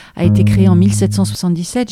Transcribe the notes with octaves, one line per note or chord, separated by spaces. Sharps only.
G#2